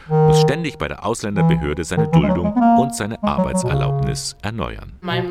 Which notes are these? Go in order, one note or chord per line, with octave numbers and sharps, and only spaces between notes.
D#3
E3
D#3
E3
G#3
F#3
G#3
B3
A#3
G#3
F#3
F#3
B2
C#3
B2